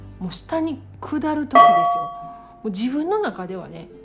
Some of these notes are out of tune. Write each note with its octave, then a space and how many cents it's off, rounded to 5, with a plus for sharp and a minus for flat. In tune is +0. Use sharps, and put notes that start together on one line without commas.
F5 +0 C#6 +35